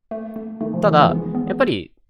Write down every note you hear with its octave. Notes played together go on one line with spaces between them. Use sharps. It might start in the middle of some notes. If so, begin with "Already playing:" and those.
A3
A3
D#3 A3
F3
E3 A3
D#3
G#3 B3
B3